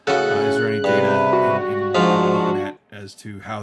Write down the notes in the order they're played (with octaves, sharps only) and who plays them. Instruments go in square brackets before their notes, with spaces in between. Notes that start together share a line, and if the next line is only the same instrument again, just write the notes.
[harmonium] A2 C#4 [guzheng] C#3 B3 D#5 [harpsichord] F#4 A4 [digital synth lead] F#6
[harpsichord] G2 [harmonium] C3 B4
[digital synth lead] F#4
[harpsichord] G#2 F3 F4 [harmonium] D4